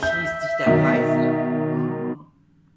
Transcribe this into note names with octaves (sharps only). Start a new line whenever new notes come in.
E5 G6
B2 D#3 F#3